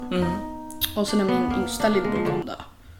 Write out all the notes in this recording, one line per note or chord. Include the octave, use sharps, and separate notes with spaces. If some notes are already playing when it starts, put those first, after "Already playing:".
Already playing: B3 D4
D#4
D4
B3
A#3
D4
A#3
G#3
F3
D3